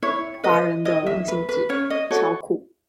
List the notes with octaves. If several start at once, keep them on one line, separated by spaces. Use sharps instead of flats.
E4 C#5
B4 D#5
E4 D#5
E5
B4
B4
C#4 C#5
D#5
F#4 A4 C#5